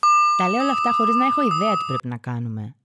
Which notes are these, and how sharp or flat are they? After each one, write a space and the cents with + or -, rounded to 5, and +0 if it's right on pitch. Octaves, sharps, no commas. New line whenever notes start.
D6 +35
D#6 +45
D#6 +40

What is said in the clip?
Τα λέω όλα αυτά χωρίς να έχω ιδέα τι πρέπει να κάνουμε.